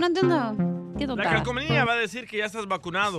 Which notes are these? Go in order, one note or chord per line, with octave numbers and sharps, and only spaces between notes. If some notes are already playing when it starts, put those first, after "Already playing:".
C#3 C4
F3
C#2
C#2
C#3 A#3